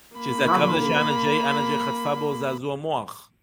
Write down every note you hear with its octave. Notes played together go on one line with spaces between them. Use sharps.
A#3 B5